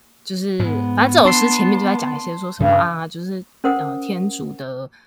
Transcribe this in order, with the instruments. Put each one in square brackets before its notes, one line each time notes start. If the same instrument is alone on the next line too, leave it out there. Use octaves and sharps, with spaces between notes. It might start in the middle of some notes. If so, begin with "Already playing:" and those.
[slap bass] G#2 G#3 [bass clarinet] B3
[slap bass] D4 [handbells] A5 C6 C7
[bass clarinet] G2 [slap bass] C#3
[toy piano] C#4 A#4 C5 F#5 D#6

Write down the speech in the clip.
就是反正这首诗前面就在讲一些说什么啊，就是。呃，天主的